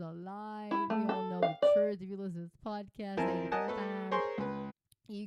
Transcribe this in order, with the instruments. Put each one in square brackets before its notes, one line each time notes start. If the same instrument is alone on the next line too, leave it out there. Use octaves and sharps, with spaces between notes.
[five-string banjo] E4
A3
A4
F5
D5
[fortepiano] F2 C4 E4 A#4 G#5 A5
A#4 D#5 F#5 G#5 A5
A3 A4 B4
G#4 A#4 C5 C#5 C6 C#6
C#2 B4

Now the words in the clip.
a lie. We all know the truth. If you listen to this podcast, ain't the first time. You